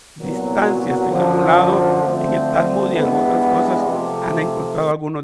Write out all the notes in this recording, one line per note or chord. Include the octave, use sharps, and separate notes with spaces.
C2 A#2 F#3 B3
F#2 D3 F3
D2 D3 F3 A3 C4
G2 E3 G#3 B3
C3 F3 A3